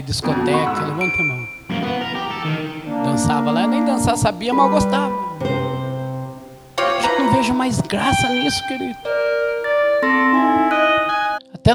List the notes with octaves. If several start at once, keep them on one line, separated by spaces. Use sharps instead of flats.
F2 B2 D3
F#4
F#5 B5 C#6
G#2 E6
D7
F#2 A#3
B3
A#4
G4
A4
D#3
A#3 D4
G3 B4
C3 C5
C4 F4 G4 C#5
E3 B4 A#5
G5
A#4 D5
D5 A6
C4 A4 C6 A#6
D#4 E4 G#5
D#5 F#6
G#5 F#6